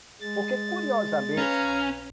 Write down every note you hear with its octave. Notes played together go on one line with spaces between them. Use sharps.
G#3 A6
C#4 B4 F5 G#5 A#5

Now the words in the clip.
porque, curiosamente,